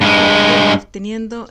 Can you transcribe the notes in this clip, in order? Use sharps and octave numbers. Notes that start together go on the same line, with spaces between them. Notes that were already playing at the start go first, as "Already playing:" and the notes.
G2 G#3